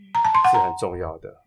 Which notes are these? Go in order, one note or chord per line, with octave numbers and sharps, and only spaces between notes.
A#5
A5
C6
F#5
A#5